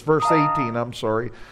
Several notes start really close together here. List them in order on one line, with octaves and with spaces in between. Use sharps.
D#6 A#5 F5 A5 D#5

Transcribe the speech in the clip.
Verse 18, I'm sorry.